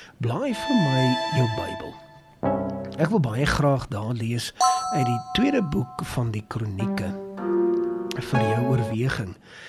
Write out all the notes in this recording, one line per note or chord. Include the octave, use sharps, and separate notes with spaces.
E4 A5
C2 G2 C#4 E5
F#5 C6 E6
G3
B2 F3 A#3
A3 C#5 G#5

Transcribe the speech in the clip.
Blaai vir my jou Bybel. Ek wil baie graag daar lees uit die tweede boek van die Kronieke vir jou oorweging.